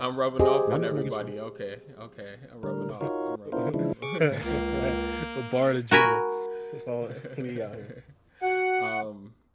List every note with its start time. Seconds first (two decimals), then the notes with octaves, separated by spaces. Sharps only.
0.39 G4 G#4 C5 D#5
2.63 D3 G3 A#4
3.01 D#4 F4 F#4 A#4 C#5
3.52 B3 D4 E4 F4 A#4 C5
3.74 C#3 E3 F3 G#3 D4 E4
4.02 G#4 C#6 D6
4.42 C#2 A#3
5.91 F#4 A#4 G#5 B5
8.42 F#4 F#5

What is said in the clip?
I'm rubbing off on just sure. everybody. Okay, okay. I'm rubbing off. I'm rubbing off. the bar the dreamer. That's all we got here. um,